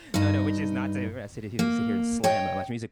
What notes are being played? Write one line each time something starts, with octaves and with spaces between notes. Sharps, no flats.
G2 D#4
A#3
C#5 D#5 G5